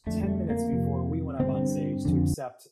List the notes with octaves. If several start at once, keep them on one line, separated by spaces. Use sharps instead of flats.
F2 D3 A3
G3
A3
A#3
F2 C3
G2 D3 C4
F2 D3